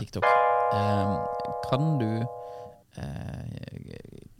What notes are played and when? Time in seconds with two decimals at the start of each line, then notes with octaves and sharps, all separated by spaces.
0.22 B4 D5 D#5 F5 G#5 C6